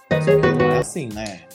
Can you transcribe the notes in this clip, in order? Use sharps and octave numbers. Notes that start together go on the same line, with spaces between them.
D#3 B4 D#5
G#4 C#5
B3 F#4 B4
F#4 B4